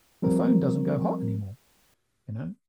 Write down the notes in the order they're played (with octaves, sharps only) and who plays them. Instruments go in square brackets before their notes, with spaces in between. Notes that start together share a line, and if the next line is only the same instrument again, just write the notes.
[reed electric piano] F3 G3 C4 A#4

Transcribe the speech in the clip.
the phone doesn't go hot anymore," you know.